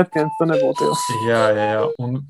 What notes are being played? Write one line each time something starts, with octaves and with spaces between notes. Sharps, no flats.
A5
C5
B5
C5
G#5
A#4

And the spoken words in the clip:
metienus, tad nebūtu jau. Jā, jā, jā. Un